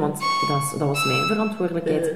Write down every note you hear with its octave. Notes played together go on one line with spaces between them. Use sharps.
C#6
E6